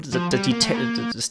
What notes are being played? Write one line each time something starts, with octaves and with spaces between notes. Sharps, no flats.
F3
G3
A#3
A3
A#3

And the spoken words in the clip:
die, das